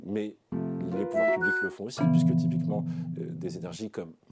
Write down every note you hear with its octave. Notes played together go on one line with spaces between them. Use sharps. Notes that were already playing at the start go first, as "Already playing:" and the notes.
C3 F3 A3
F4 A#4 B4
A3 E4 E5
F#4 A#5
F#6
A#2 C#3 E3 F3 B3